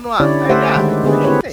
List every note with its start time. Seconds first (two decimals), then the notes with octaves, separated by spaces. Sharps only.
0.20 D3 C#4 E4 G4 C#5 D5
0.49 A3 G4 C5 E5 F#5
0.76 D#3 G#3 G4
1.03 D3 B3 G4 G#4 B4
1.24 C4 E4 G4 B4 C#5